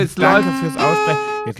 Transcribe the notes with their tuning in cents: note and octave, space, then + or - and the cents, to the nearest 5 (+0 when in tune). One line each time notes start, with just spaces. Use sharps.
C4 +30
G#4 +30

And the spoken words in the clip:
es danke läuft. fürs Aussprechen. Jetzt